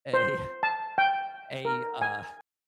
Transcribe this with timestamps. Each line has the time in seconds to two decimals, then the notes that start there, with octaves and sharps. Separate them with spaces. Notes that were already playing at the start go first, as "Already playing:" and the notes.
0.13 C5
0.63 A5
0.98 G5
1.65 A#4
2.01 G#5